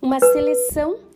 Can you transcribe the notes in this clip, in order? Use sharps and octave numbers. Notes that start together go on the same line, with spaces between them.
B4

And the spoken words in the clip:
uma seleção